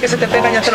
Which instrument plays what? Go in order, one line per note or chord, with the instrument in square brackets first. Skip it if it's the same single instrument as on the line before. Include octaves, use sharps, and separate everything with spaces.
[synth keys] E3
F#3
G#3
[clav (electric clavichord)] F#2 [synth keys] A2 A3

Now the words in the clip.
que se te pegan y hacen